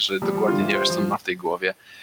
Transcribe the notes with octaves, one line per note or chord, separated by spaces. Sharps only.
F3 G3
F3
D3 F4
E3
G3 C5
F3
F4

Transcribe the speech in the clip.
że dokładnie nie wiesz, co on ma w tej głowie.